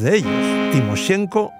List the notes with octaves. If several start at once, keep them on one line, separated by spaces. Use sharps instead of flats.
G#3 C4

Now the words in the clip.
de ellos, Timoshenko